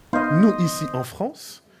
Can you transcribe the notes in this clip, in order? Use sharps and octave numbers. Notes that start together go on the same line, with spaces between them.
B3 D#4 C5 D#5 F5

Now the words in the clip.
nous ici en France,